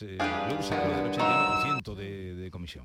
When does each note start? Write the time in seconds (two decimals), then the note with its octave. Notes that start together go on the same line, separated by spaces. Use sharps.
0.20 G2 D4 G4 G#4 B4 F5
0.72 A#2 D3 E3 B3
1.19 F3 F#3 D#4 F4 E6